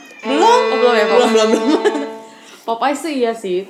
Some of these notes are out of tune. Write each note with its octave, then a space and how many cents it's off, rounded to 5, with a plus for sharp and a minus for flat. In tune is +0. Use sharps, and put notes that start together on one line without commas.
A3 +20